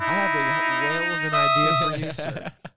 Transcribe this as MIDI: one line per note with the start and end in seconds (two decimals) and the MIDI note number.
0.01 1.51 63
0.01 1.06 64
1.33 1.83 76
1.33 1.89 87